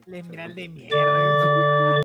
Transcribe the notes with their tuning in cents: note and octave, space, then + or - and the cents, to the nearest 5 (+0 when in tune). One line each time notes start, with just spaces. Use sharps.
D3 +0 D5 +0 D6 -25